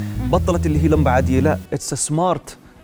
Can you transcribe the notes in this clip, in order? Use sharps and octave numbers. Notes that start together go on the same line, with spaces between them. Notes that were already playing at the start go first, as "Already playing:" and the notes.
Already playing: G#2
A#1
E2
E2
E2
E2
F#2
F#2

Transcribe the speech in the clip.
بطلت اللي هي لمبه عاديه لا it's smart